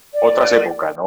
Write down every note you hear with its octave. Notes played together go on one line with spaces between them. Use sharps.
D5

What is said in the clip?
otras épocas, ¿no?